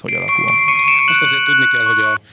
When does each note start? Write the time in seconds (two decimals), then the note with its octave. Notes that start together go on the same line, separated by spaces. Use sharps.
0.08 C7 D7
0.28 C#6 C7 D7
0.48 C7 D7
0.68 C#6 C#7 D#7
0.88 D7 E7
1.08 F#6 E7 F#7
1.47 F#6
1.86 C#6